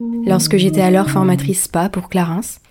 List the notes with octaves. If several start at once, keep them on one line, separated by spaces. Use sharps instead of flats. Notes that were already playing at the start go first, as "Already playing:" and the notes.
Already playing: A#3
D#3
D#4
C#3